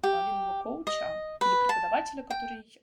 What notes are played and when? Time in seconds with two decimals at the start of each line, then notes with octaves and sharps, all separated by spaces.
0.03 G4
0.87 D#5
1.41 B4
1.69 A5
2.30 G5